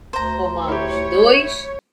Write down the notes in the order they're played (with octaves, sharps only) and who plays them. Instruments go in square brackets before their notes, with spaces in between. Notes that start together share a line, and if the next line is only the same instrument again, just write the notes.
[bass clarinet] D2 [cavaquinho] C5 A#5
[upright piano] E4 G4 [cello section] C#5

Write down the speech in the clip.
Romanos 2,